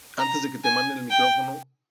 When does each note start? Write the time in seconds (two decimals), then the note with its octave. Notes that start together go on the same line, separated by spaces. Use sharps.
0.19 A#5
0.65 G#5
1.10 G5